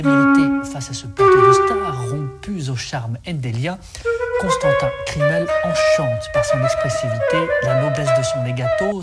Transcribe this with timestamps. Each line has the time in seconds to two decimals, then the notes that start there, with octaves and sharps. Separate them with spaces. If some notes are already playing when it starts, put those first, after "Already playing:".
0.03 C#4
1.19 G4
1.28 F#4
1.37 G4
4.05 A#4
4.19 B4
4.33 B4
4.48 C5
4.62 C#5
5.20 D5
5.48 D#5
5.77 D#5
6.34 D5
6.49 D#5
6.63 E5
6.77 D#5
6.91 E5
7.06 D#5
7.20 C#5
7.28 B4
7.34 C5
7.49 D5
7.68 E5
7.78 D#5
8.06 E5
8.64 E5
8.72 D#5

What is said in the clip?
démériter face à ce plateau de stars rompus au charme endelien, Constantin Krimmel enchante par son expressivité, la noblesse de son legato,